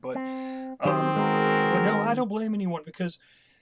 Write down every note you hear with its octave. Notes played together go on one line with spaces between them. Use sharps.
C4
D#3 F#3 C4 G4 C5
G#3 B3 F#4 G#4 A#4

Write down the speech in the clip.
But, um, but no, I don't blame anyone because,